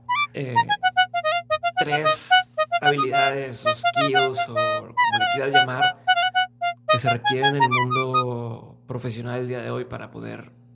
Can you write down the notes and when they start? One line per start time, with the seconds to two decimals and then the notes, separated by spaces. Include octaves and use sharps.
0.09 B5
0.15 D6
0.56 A#5
0.69 G#5
0.83 F#5
0.96 F#5
1.14 F5
1.24 D#5
1.32 F5
1.50 D#5
1.63 F5
1.76 F#5
1.91 F#5
2.04 D#5
2.30 F#5
2.58 D#5
2.72 F5
2.84 F#5
2.98 D#6
3.12 F5
3.65 D#5
3.84 F5
3.95 F5
4.01 D#5
4.14 F#5
4.19 F5
4.37 F5
4.55 D#5
4.97 B5
5.04 A#5
5.12 G#5
5.19 F#5
5.27 F5
5.54 F#5
5.80 F#5
6.07 F#5
6.15 F5
6.23 F#5
6.34 F#5
6.61 F5
6.88 D#5
7.06 F5
7.24 G#5
7.42 G#5
7.60 A#5
7.71 D6
7.78 B5
7.90 D#6
7.96 D6
8.14 D#6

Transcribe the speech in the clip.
eh, tres habilidades o skills o como le quieras llamar, que se requiere en el mundo profesional el día de hoy para poder